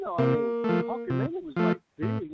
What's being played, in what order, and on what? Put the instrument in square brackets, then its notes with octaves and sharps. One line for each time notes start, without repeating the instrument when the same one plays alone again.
[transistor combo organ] C3 [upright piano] A#3
[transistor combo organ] F3 A3
C3
F3 A3
A2